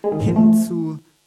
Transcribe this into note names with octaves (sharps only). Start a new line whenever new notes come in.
G#3
D#3
A2
F3
A3